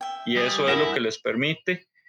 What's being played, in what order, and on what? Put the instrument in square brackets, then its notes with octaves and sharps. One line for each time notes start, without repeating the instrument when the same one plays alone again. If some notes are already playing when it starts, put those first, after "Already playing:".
[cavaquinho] E5 G5
[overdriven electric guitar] G3 [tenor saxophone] G#4
[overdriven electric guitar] E4 [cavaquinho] F#4 G#4 E5 [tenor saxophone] A#4 [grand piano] A#6 E7